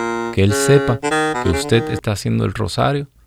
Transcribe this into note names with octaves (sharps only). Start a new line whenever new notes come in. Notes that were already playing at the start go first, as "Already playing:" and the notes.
Already playing: A#2
C#3
D3
D#3
B2
C3
C#3
D3
D#3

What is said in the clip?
Que Él sepa que usted está haciendo el rosario